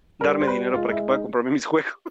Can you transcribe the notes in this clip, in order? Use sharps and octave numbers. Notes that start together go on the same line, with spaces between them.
G3 A#4
C5
B4
G#3 F4
E4
D#4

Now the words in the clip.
darme dinero para que pueda comprarme mis juegos.